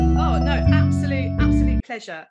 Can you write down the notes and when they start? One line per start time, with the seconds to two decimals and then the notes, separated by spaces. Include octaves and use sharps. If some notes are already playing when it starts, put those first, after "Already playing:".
Already playing: C#2 C#3 E3 B3 E4 F#5
0.16 F#5
0.41 E5
0.66 F#2 C#3 F#3 C#4
1.38 B1 A2 F#3 A3 D4